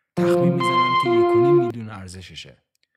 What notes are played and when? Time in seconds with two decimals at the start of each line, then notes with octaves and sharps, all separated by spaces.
0.18 F3
0.60 C6
1.06 F4